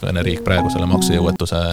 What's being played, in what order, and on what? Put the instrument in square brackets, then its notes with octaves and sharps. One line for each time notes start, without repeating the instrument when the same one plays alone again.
[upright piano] A#3
C3 G#5
F#3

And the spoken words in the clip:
Vene riik praegu selle maksejõuetuse